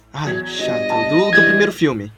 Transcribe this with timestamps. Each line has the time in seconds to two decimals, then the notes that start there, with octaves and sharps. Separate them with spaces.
0.24 E2 F#3 G#6
0.58 G1 D#5
0.90 A5
1.33 G2 E3 G#6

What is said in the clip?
Ai, chato. Do, do primeiro filme.